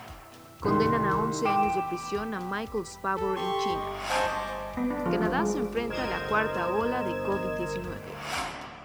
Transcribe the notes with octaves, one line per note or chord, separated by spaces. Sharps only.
C2 D#3 C6
G5 D6 D7 E7
A4
G4 C6 C#6
D#5
C5 D#5 G#5 A5 C6 C#6
D#5 D6
B3
D4
F3
F3
G#3
G1 A#4 C5 D#5 G#6 E7